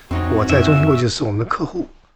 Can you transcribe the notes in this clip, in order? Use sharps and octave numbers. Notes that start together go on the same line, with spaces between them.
F2 C4 C#4 D#4 F#4 D#5
F#2 E5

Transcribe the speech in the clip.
我在中芯国际是我们的客户。